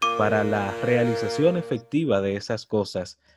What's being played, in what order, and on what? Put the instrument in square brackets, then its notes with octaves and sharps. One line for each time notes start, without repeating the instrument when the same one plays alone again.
[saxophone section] A#2 A#3 [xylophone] D6 D#7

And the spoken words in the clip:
para la realización efectiva de esas cosas